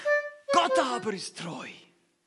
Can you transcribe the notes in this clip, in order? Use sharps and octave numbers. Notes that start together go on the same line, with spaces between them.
D5
C#5
C5
F#4